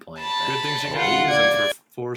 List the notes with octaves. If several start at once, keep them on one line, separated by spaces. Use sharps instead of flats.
A5 B5
F4 F#5
D5 G#6